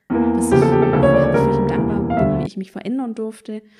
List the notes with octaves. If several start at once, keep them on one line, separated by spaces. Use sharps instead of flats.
E2 E3 A#3
E2 C#3 F3 A#3 G4
A4
G4
A4
D2 C#3 F3 A#3 A4
C#5
D5
C#5
D2 C#3 G3 A#3 A#4
E1 E2 E3 G3 A#3
F5
E1 D2 D3 E5